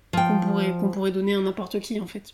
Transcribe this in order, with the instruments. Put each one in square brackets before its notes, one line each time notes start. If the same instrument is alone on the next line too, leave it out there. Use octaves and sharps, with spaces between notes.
[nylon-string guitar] F3 G5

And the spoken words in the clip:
qu'on pourrait, qu'on pourrait donner à n'importe qui en fait?